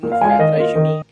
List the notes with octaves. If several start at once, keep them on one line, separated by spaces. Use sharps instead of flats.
A#2
F5
G#3 F4 G#5
F5
D#3 D#5
A#3 F4
D#3